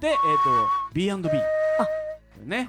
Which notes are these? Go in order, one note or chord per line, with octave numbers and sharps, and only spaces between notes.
C#6
D#5